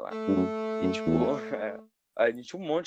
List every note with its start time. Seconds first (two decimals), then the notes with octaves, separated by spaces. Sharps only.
0.12 A3
0.27 G2
0.36 F#2
0.82 F#2
1.06 E2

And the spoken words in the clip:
lá. E tipo, é, a gente tinha um monte